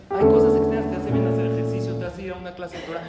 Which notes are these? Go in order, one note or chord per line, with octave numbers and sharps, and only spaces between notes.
G4
E2 D3 A3 C#4 A4
A#2 A3 C#4